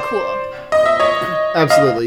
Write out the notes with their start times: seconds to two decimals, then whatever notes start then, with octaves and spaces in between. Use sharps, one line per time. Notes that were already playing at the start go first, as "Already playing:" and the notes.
Already playing: C5 D5
0.72 D#5
0.86 E5
1.00 C#5 D#5
1.70 D#5 F5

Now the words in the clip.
cool Absolutely.